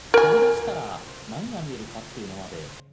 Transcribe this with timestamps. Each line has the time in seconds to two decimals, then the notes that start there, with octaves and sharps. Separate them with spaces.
0.14 A#4 G#5